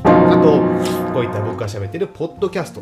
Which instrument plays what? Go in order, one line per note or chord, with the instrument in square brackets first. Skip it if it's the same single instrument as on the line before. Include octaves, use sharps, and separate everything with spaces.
[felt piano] G#1 F#2 B2 F3 D#4 F4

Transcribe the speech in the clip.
あと、こういった僕が喋ってるポッドキャスト。